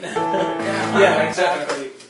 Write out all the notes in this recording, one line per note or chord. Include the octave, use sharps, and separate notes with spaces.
E3 A4
E3
A2
A2
E3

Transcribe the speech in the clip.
can't put it down. yeah, exactly.